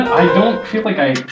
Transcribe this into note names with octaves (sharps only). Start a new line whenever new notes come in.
A#4
B4
C5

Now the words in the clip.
I don't feel like I